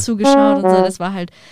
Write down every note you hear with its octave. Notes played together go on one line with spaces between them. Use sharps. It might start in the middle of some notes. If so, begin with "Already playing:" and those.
C#4
F#3